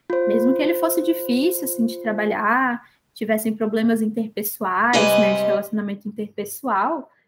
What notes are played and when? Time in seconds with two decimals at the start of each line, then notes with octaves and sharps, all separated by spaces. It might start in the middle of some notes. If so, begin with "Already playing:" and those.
0.10 F4 C5
4.93 C3 G3 G#3 B4 D#5 G#5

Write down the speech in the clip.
Mesmo que ele fosse difícil assim, de trabalhar, tivessem problemas interpessoais, né, de relacionamento interpessoal,